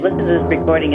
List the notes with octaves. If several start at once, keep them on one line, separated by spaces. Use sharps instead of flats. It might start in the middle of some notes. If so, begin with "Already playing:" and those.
Already playing: C#3 F4
E2
F2
F2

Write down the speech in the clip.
listen to this recording